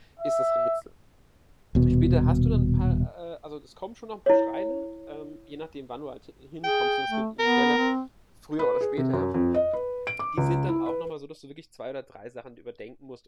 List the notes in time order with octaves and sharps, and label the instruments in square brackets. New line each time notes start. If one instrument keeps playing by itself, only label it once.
[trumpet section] E5
[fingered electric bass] D#1 B2
[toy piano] E4 C#5
[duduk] G#4 [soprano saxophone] G5
[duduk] A3
[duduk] B3 [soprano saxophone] A#4
[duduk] C4
[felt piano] B4
G#4
C3
F#2
F2
D#5
B4
D7
D6
C#2
E4
B4